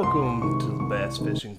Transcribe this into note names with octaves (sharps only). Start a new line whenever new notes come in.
C2 C6
C3 D#3 G#3 C#6
C2 C#6
C3 D#3 G#3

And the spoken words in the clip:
Welcome to the Bass Fishing